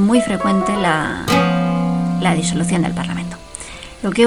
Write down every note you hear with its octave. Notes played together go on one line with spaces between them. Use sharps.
E5
C#5
F#4
B4
F3 B3 C#4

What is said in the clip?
muy frecuente la, la disolución del Parlamento, lo que